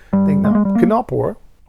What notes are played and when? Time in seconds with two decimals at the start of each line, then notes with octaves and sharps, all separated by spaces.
0.13 G2 G3
0.45 G#3
0.51 A#3
0.55 G#3
0.65 G3
0.75 A#3